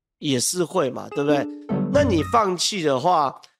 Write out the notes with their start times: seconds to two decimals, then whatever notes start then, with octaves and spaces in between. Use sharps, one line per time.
1.11 G#4 E7
1.29 D4 A4
1.69 D3 F#3 G3 A3 B3 A4
1.94 A#1 F#2 C6
2.18 D#6 E6 A#6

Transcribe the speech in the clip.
也是会嘛，对不对？那你放弃的话，